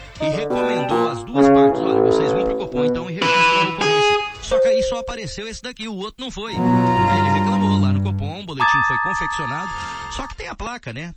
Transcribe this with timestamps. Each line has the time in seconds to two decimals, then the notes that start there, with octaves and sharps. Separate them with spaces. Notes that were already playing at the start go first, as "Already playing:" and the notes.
0.20 D#4
0.33 D3
0.50 B2 G3 B4 G5 A5
0.91 A#2
1.34 C#3
1.68 A1
2.72 B2
3.22 E3 B4
3.81 G#4
4.51 C5
6.52 B2 F#3 F4 A#5
7.01 G2
8.60 A5 A#5 D6 D#6 G#6 A6